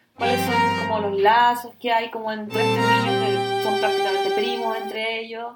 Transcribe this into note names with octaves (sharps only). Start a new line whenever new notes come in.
G2 F3 C4 G4 G5
A#4 A#5
A#2 G3 C4 A4 A5
A#4 A#5
G4 G5